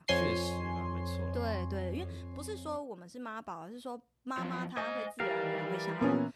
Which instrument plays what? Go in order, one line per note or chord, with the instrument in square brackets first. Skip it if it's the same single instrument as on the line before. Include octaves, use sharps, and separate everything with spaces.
[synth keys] F2 C#5 G#5 C6 C7
[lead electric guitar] F#2 F3
[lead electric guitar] C5 G#5 [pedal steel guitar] D#5
[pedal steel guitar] E3 A#4 F5 [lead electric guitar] G3 G4
[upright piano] A#2 B3 C#4